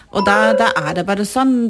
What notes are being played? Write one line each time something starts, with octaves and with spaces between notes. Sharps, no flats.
B5
B4
C5
C#5
C5